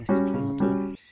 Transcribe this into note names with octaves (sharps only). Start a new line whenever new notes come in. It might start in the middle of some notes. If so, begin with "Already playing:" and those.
G3 C#4 F#4
C#3
G3 C#4 F#4